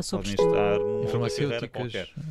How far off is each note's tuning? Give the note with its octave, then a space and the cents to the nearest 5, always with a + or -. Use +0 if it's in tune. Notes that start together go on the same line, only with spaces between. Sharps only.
G#4 +0 B4 +0